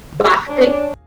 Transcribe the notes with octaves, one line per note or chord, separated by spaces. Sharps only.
C#4 D4 A#4 C#5